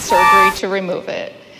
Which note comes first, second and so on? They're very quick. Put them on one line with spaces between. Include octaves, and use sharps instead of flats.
A#5 A5 D6